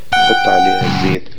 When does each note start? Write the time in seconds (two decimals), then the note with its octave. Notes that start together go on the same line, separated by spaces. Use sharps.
0.13 F#5 G5
0.82 C#2 F#2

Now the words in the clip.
يحط عليها الزيت